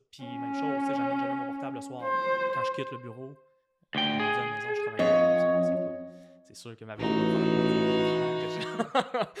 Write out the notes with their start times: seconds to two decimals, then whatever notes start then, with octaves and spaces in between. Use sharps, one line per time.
0.24 C#4
2.03 C5
3.95 D2 G5
4.20 G#4
4.99 F2 C#5 D#5
6.99 A1 E3 D#4 F#4